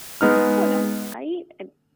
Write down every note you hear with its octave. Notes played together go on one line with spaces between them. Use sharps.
G#3 B3 D#4 F6